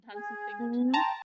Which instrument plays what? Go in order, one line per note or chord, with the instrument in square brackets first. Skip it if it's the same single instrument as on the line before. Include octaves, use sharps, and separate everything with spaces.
[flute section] G#4
[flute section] G5 C6 [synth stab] A5 A#5